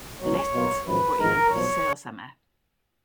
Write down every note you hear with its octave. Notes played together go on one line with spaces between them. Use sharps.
C#2 B2 F#3 C#5
B1 B2 A#3 F4
G#1 F#2 F3 B4
G#1 G#2 F3 A#4
B1 A#2 F3 C#5